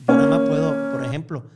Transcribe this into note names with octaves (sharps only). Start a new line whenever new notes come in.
A#3 C#4